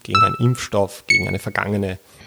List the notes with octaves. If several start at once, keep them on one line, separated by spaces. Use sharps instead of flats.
E6
C#7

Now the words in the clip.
gegen einen Impfstoff, gegen eine vergangene